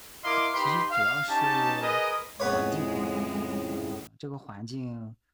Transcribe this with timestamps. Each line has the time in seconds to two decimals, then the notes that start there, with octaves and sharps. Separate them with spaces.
0.24 E4 A#4 D#5 F5 C6 D6
0.54 D#4 G4 B4 B5 C6
0.91 F5
1.29 C#4 D#4 G4 A5
1.81 G#4 A#4 B4 D#5
2.40 F2 A2 C#3 G#3 B3 B4 C#5